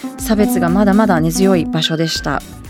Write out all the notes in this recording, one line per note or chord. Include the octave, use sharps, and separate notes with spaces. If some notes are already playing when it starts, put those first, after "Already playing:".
C4
B3
B3
G6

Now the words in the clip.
差別がまだまだ根強い場所でした。